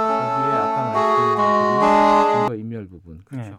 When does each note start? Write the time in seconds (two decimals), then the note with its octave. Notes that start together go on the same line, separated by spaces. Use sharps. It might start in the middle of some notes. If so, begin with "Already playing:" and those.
Already playing: A3 A4
0.09 C#4
0.51 A3
0.94 F#4 G#4
1.37 G#3 F#4
1.81 D4 G#4
2.24 G#3